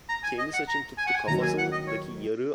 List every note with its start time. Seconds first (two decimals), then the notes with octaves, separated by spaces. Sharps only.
0.09 A#5
0.23 G#5
0.39 D#5
0.53 F#5
0.68 A#5
0.98 G#5
1.07 F#5
1.15 G#5
1.27 D#2 D#3 F#3 A#5
1.43 G#5
1.58 F#5
1.72 D#5
1.87 C#5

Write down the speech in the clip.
kendi saçını tuttu. Kafasındaki yarığı